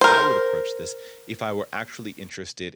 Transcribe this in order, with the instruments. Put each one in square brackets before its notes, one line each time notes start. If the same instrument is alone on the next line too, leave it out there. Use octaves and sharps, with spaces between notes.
[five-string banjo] A#4 C5